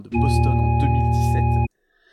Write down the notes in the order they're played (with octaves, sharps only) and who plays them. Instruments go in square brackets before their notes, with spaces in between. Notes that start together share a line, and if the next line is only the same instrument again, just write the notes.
[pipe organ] D#2 A#2 G#5